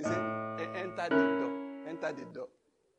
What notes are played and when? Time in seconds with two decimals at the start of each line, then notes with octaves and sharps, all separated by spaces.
0.03 A2 D#5
1.11 C#4 E4 A#4 F#6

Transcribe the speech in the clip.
He said, enter the door. Enter the door.